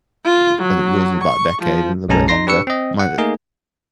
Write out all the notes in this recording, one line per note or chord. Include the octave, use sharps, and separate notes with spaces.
F4
F#3
C#6
F3
B1 F#2 G#3 C#4 A5 A#5
D#4 C6 A#6 C7
D4 G4 B4 C#6 E6 C#7
C4 D#5
F#5
A3 A#3 D#4 G#4 A#4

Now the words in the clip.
I think yours is about a decade and a little bit longer. Mine